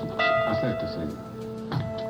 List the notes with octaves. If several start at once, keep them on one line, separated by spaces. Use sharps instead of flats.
E5 F5 D#6